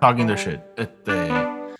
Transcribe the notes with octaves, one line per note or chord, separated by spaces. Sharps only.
E3
G3
D4
B3
D4